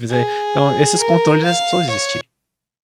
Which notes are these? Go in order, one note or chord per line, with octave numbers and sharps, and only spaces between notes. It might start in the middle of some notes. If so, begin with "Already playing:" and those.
G#4
A#4
F5
C#5